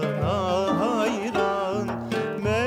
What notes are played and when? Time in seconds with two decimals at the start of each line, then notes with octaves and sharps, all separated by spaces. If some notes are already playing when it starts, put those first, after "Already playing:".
0.03 G#3 C5 D5
0.67 A3 C#4 D#4 D5
1.35 F#4 A4 G5 F6
1.72 A#2
2.12 D#3 G3 A3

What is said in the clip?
hayran